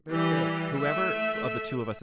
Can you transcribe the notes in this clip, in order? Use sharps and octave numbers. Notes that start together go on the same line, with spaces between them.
E3 G3 G4
A3 E5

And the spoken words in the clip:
There are stakes. Whoever of the two of us